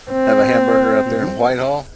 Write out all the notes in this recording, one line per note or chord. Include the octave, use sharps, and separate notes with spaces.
C4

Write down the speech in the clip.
have a hamburger out there in Mhm. Whitehall.